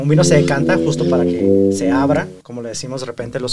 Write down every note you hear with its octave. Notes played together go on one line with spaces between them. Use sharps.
F2
E2
F2
G2
F#2